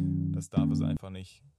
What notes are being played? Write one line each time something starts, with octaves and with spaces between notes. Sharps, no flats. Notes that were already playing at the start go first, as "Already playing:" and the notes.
Already playing: F#2 D#3 F#3 C#4
F#2 D#3 A#3 C#4